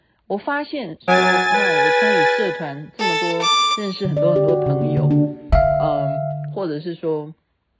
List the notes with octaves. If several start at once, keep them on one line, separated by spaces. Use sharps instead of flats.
F#3 G#5 A6
B4
A4
D6
D3
D5
G4
F#4
C#3
A#3
D3
D4
D3 E5 F5